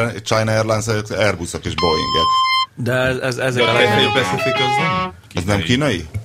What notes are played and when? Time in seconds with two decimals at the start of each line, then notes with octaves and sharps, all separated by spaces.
1.79 C6
3.61 E4
3.72 G#3
4.03 G#4
4.17 F#2
4.40 E5
4.57 G#4
4.79 F#3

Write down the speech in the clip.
China Airlines, Airbusok és Boeingek. De ez, ez, De ezek a a Cathay legnagyobb. Pacific az nem Ez nem kínai?